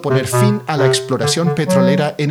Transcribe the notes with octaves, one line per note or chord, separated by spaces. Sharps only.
C3
B2
C3
D3
D3
F#3